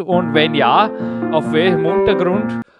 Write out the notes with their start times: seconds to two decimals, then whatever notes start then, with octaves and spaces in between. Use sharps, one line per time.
0.12 A#2
0.34 F4
0.56 A3
0.78 C4
1.00 A#2
1.22 F4
1.44 A#2
1.66 G4
1.88 G3
2.11 C4
2.32 A#2